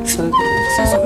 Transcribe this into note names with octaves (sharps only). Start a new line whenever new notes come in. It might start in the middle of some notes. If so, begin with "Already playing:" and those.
Already playing: A#3
C6
A#5
A3